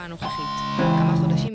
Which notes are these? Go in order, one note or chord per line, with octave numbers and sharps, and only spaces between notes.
C#2 C6
E3 C4